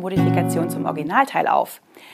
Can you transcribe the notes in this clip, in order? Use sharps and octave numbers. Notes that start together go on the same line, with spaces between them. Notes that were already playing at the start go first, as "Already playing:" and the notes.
A#2 E3 F#3 C#4 F#4